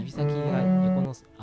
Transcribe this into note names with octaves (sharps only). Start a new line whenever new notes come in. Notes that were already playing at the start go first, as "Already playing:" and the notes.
D3
F#3